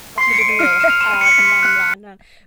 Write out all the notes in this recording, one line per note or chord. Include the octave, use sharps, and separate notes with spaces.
C6 C7
C#7
C6 D7
D#7
F6 D7
D7
F6 E7
F7
C6 E7
D#7
C6 C#7
B6
C6 B6
F#6